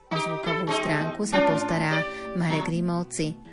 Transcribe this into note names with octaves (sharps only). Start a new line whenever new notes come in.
D#4 G4
E4 A4
G#3 C4 D#4
C#4 D4 F4
G4 D5
F3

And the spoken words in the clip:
O zvukovú stránku sa postará Marek Rimovci